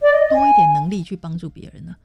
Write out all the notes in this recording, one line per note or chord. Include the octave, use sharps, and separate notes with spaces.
D5
D#5
D#5
G#5